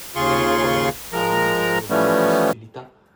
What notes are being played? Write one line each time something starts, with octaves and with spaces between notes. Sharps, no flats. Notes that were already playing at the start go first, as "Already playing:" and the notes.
D#2 C#3 F4 G#4 C6 C#6
F3 G#3 A#4 A#5
E3 F3 G3 A3 B3 C#4